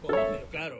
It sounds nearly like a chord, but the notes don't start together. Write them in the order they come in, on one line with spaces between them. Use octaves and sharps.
A4 C#5 E5